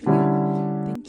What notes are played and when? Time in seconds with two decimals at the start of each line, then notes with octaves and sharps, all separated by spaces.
0.06 D3 G3 C#4 E4